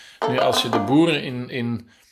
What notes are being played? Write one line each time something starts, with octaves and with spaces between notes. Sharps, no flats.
C#3 A#3 A4
D#5 F5
B3 C4
A#3 D4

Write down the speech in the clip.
Nu, als je de boeren in, in